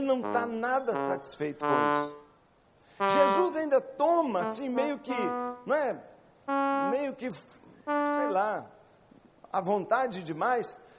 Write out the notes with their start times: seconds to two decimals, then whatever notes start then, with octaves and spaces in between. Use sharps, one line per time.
0.22 G#2
0.93 C#3
1.61 D3
3.01 G3
4.40 A3
4.74 A#3
5.09 B3
6.49 C#4
7.88 D4